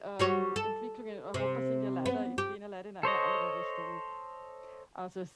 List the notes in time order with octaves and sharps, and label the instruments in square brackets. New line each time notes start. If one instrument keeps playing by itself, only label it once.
[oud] G3 F#4 C#5
A4
C3
B3
G4
[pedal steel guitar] A4 C5 C#5 D#5